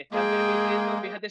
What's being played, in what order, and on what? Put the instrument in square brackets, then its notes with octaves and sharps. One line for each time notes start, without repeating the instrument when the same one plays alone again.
[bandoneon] G#3 A#3 [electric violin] G#4 G5